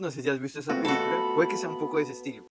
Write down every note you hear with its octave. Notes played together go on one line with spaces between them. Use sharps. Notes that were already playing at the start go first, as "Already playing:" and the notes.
A3 B3 C4 F4 F#4
F#4 A4 B5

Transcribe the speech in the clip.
No sé si has visto esa película. Puede que sea un poco de ese estilo.